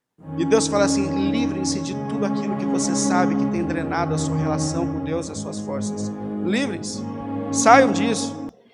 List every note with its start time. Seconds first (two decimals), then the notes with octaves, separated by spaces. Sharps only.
0.20 F2 D#3 C#4
1.88 D#2 C#3 G#3 C#4
3.57 F1 D#2 D#3 C#4
5.26 G#1 G#2 G#3
6.94 G#2 D#3 A#3 C#4